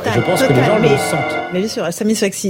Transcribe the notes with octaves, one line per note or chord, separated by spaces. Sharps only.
F2 A2 D#3 F5 F#5